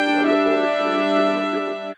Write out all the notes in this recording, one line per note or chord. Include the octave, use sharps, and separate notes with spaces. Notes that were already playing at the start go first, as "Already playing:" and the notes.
Already playing: G3 D4 G5
E5